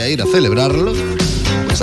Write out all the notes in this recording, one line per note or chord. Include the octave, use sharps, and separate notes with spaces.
F#4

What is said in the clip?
a ir a celebrarlo? Pues